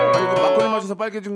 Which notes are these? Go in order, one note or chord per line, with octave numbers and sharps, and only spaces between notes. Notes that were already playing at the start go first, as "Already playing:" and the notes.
Already playing: B2 C#5
F#3
A3
A3